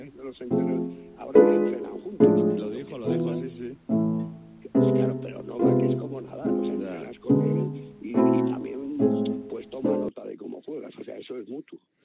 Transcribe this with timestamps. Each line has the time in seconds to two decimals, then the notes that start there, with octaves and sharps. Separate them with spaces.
0.51 F3 A3 C4 G#4
1.35 G#3 D4 F4 B4
2.20 A2 F3 G#3 D4 G#4
3.05 E3 B3 F4
3.89 A2 E3 A3
4.75 C3 G#3 B3
5.59 C3 G#3 B3 F4
6.45 G#3 C4 F4
7.29 D3 G#3 B3
8.14 B2 A3 C4 E4
8.99 A2 G#3 C4 G#4
9.84 G#3 D4 A4 C5